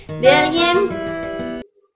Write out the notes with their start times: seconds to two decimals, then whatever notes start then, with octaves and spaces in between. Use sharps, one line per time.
0.09 D#3
0.25 C3 F#4
0.41 E3
0.57 A#3 F4
0.74 A#3
0.90 G3 E4
1.06 E3
1.23 G3
1.39 B3